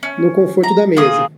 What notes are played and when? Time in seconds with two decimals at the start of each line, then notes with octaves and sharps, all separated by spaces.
0.03 C#4
0.63 A#5
0.97 A#3 F4 G#4 D#6